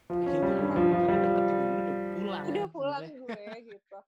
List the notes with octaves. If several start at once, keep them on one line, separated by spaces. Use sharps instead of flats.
F3
C#4
G3
G2
F3
F3
G3